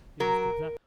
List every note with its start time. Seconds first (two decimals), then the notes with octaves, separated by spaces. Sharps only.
0.20 F#3 A#4